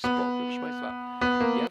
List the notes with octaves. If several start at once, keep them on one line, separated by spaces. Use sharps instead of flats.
B3
B3
A#3